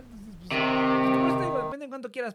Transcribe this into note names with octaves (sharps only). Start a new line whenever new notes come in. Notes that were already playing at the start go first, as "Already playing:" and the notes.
C3 D#3